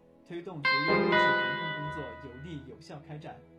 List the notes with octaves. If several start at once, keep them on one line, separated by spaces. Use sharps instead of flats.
C5
F3 G3 G#3
B4 D#5